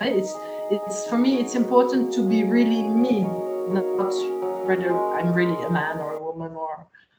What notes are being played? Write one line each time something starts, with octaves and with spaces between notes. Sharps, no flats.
D#4
G#4 D#5
D#4
G#4 D#5
D#4
F#4 A#4 C#5
D#4
F#4 A#4 C#5
A#3
C#4 G#4 C#5
A#3
C#4 G#4 C#5
F#3
D#4 A#4 C#5
F#3
D#4 A#4 C#5
F#3
C#4 A#4
F#3
C#4 A#4
G#3
D#4 A#4
G#3
D#4 A#4
D#4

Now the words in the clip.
Hey, it's it's for me. It's important to be really me, not whether I'm really a man or a woman or.